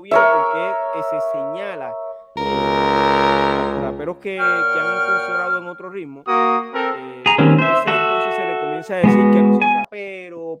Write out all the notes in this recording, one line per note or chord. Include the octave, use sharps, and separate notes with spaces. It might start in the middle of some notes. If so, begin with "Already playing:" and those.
A#4 C#5 E5
C#2 A#4
A#2 F#3 G5 C#6 F6
A#3 F#4 D#6
C4 A4 A#4
G#4 A#5
D#3 G3 A#3 C4 C#4
C5 E5
F#4 A4 E5
G#3 B3 F#4
G#5